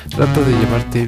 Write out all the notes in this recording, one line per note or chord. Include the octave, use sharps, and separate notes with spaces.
C#3
B2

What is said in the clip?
trata de llevarte